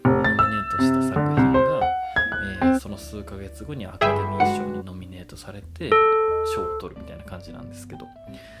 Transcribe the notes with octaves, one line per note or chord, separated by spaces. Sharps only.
F1
A6
E6
C3
D3
C2
C5
F#5
G#6
F#6
C4
G1 G#4 B4 E5 G5
G#3 D4 F#4 F#5
A4